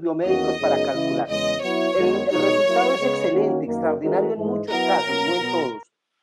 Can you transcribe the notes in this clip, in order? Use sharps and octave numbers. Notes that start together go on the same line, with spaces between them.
E2 D#3 A#3 C#4 F#4 D#5
F#2 C#3 G#3 B3 D#4
C#3 E3 G#3 C#4 E4
E2 C#3 G#3 D#5
F#3 B3 E4 C#5
F#2 D#3 G#3 B3
B2 G#3 D#4 C#5
F#3 A#3 E4
C#3 G#3 B3
D#3 A#3 C#4 F#4
F#2 D#3 A#3
E3 G#3 C#4 F#4 A#4
G#2 E3 G#3
F#3 B3 E4 A#4
B2 F#3 A#3 C#4
B2 F#3 B3